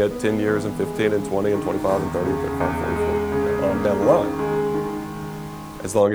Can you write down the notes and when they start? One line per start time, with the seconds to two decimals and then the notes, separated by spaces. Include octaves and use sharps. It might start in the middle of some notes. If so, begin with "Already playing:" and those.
0.11 B3
0.48 E3
0.83 G#3
1.18 C#3
1.54 D#3
1.89 E2
2.25 C#3
2.60 E2
2.96 G#3
3.32 C#3
3.67 A#3
4.02 D#3
4.39 G#3
4.74 D#3